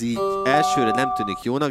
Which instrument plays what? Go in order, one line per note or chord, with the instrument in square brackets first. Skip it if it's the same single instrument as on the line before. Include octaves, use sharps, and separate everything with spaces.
[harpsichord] G3 [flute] D6
[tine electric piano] F#5